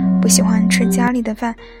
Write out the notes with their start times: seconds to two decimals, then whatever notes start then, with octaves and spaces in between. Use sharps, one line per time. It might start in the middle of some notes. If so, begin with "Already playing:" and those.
Already playing: F#3 C4
0.35 F#3
0.82 G4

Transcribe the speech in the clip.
不喜欢吃家里的饭。